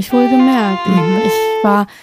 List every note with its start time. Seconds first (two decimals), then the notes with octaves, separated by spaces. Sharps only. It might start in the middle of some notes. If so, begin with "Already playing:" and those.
0.10 G4
0.39 F4
0.97 A4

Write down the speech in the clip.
ich wohl gemerkt. Mhm. Ich, ich, war